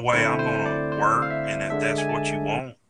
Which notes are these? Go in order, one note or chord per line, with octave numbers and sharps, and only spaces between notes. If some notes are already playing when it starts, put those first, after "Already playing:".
D3 A3 C4 E4 C5
C5
D5
C5
F5
E5
D3 G#3 D4 E5
G#5
A5